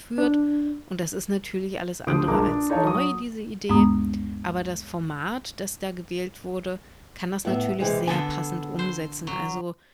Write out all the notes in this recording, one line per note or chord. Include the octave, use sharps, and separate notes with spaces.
D4
D2 F3 G4 C5 D#6 D7
A#1 G2 G#3 A#4 A#5 D6
D4
D#4 A4 C#5 F5 A5
F#3 D#6
D2 G2 G#3 B3 A#5 D#6
A2 B3 E5
C3 E3 G#3
D3 B3 A4 G#5
C5
F#3